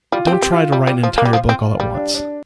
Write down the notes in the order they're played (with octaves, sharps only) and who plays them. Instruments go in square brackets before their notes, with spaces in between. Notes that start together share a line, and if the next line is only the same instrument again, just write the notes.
[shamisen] G3 [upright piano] F4
[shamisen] C4
[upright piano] G4
[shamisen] C4
[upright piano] F4
[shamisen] G3
G3
F3
A#3
G3
F3
C4
G3
[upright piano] D4
D4